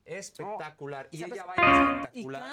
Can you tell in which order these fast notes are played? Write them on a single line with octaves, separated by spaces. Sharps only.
F4 D#5 C#4